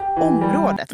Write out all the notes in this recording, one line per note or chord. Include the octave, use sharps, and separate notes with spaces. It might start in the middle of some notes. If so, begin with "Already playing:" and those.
Already playing: G4
E3
G3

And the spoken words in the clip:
området?